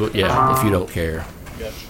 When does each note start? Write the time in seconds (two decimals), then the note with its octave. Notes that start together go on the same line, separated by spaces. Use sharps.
0.23 F#3
0.30 B2
0.36 C3